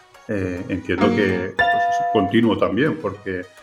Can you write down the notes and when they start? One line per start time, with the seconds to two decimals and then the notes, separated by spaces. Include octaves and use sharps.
0.98 F#3 A#3
1.59 B4 F5 A6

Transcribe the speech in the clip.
eh, entiendo que pues, continuo también, porque